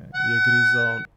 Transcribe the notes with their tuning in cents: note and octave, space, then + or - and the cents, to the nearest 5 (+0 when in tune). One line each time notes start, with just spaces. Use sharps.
F#5 +30